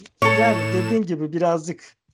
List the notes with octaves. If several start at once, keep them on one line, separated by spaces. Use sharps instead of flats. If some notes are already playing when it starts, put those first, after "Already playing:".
A2 A4 C#5 E7